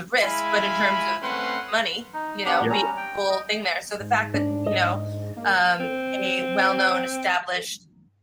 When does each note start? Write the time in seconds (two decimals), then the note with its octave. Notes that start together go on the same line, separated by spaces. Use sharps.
0.23 G#3 E4 F5 G#5 B5
1.22 A3 C4 C#4 B4 F#5 C6
2.14 D#4
2.45 B3 D4 G4
2.70 G3 C#4 A#5
2.97 G5
3.30 D#5
4.00 G#2
4.34 D4
4.66 D#5
5.37 A#3
5.80 C4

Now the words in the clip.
of risk, but in terms of money. You know, Yep. being a full thing there. So the fact that you know um, a well-known, established